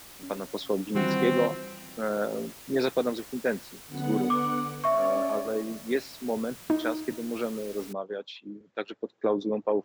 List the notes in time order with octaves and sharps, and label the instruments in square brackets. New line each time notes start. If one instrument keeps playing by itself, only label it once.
[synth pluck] C#4
[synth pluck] D#3 G3 F4 [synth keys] E3 F#4 [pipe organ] C4
[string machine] D3 B3 F#5
[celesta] D6
[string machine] C#4 C#5 D5 [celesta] E5 C#6
[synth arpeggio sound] D#4